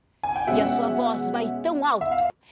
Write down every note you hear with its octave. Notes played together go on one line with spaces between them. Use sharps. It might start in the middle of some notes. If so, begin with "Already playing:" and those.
G#5
G5
B2 G#3 C#4 E5 F#5
E5
F5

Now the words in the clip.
E a sua voz vai tão alto